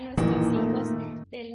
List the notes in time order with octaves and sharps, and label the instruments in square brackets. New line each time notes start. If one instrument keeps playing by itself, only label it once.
[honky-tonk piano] A1 E3 [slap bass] A#2 D#3 [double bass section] A#3
[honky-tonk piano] A3